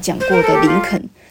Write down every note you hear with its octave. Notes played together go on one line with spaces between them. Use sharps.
C5
A#4
A4
G4
F4